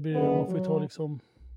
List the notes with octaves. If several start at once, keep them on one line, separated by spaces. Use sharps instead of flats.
F#1 B3
F#3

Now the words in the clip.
blir, man får ju ta liksom,